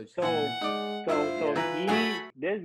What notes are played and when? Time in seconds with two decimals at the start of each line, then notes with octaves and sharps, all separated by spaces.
0.22 A#2 E3 F#5
0.61 G#3 D#4 D5
1.08 G2 E4 F4 C5 E5
1.56 E3 B4 A#5
1.87 F#3 A3 F#4 G#4 B5